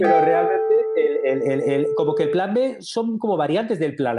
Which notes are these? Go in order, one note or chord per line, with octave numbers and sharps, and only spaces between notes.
G4 A4 D#5 G5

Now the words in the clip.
Pero realmente, el, el, el, como que el plan B son como variantes del plan